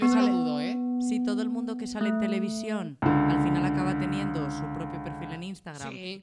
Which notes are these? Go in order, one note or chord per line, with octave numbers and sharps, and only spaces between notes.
B3
A3
C#2 D3